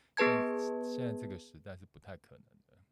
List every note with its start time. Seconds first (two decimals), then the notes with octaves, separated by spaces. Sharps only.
0.17 B3 G#4 B4 A5 G#6